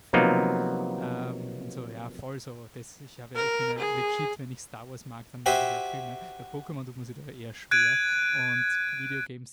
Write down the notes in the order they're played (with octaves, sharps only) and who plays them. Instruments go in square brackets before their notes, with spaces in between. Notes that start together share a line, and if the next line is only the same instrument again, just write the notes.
[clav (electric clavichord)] C3 F3 F#3 A#3 B3 D#4
[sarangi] A#4
G#4
[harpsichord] F#4 G4 C5 E5 G#5
[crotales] F#6 G#6 D7 D#7